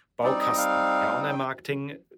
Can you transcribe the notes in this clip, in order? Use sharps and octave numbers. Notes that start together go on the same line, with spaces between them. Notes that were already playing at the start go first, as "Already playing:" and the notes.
G3 C4 D#4 D5
D#5
F5
G5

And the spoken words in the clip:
Baukasten. Ja, Online-Marketing